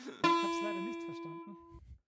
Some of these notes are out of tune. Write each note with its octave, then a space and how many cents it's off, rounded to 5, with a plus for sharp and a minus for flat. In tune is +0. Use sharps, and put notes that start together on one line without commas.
E4 +35